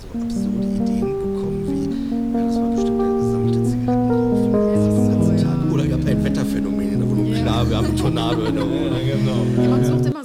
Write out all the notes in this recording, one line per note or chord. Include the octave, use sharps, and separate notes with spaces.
A#3
G3
G3
A#3
G4
G3
D#3
C#4
A#3
A#3
A#3
A#3
G4
G4
A#2
A#2
B3
B3
A#4
G#3
G#3
G#2
B3
E3
C#3
D#4
C#2
G#3
C#4
C#4
G#3
B2
D#4
D#2
D#2
D#4
E3
E4
C#4
E4
B2
G#3
B2
B2
C#3